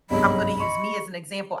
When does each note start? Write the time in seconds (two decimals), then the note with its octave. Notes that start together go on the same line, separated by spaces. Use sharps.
0.10 G1 C2 G#2 F#3 D#5 B5
0.60 D#5 C6 C#6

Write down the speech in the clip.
I'm going to use me as an example.